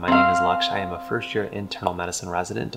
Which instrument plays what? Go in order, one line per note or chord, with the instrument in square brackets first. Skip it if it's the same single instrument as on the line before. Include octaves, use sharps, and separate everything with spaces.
[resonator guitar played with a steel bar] C4 F5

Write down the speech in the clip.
My name is Lux. I am a first year internal medicine resident.